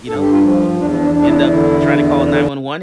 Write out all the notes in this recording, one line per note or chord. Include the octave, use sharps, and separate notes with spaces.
G2 A4
G4
F4
F3
E2 D4
D4
E2 D4
E4
D3 E4
E2
D3